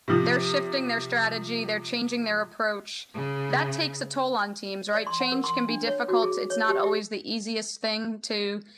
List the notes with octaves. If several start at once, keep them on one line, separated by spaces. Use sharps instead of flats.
C3 F3
C#3
D5
C6
F#5
A#4
C6
D4
C#5
F#4
G#4
C#5
G4
G4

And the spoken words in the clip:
they're shifting their strategy, they're changing their approach that takes a toll on teams, right? Change can be difficult. It's not always the easiest thing to